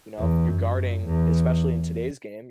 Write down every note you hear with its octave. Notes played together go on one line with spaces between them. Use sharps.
E2
F#2
E2